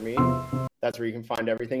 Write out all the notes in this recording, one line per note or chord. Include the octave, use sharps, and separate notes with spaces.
E2 C3 F3 C6 E6
C3